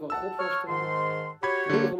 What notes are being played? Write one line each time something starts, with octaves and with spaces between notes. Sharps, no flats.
F#5 A5 E6
C#5 F6
G#2 D#3 C6
F#4 G4 C#5 B5 G#6
D3 A#3